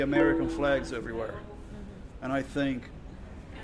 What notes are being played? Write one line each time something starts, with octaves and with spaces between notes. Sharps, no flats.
E4 B4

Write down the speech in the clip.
American flags everywhere. And I think,